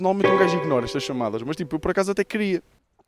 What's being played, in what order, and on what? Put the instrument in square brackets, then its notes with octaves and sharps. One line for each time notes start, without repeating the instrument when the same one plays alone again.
[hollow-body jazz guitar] G4 B4 C#5